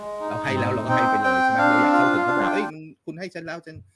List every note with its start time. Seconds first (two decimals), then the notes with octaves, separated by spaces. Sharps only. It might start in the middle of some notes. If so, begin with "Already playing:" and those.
Already playing: G#3
0.20 D#4
0.55 C4
0.89 C4 G5
1.23 C4 G5
1.58 D4 F5
1.93 F4 F5
2.27 D4 F5
2.45 G5